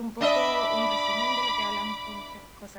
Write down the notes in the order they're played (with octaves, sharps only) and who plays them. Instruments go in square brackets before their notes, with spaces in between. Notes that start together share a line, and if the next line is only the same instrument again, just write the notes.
[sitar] D4 D#5 E5 [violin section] B5 D6